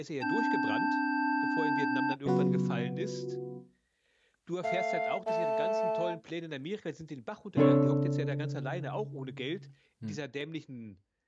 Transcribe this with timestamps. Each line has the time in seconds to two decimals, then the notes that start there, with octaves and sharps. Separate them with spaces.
0.22 C4 D4 A5 G6
2.26 C#3 F#3 B3 F4 F#4 B4
4.63 A3 F5
5.26 A3 A5
7.57 C#3 C4 D4 F4 A4 C#5